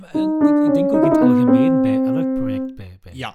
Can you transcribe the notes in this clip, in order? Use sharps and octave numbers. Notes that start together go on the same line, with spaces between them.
D#4
D4
C#4
D#4
E4
D#4
B3
C4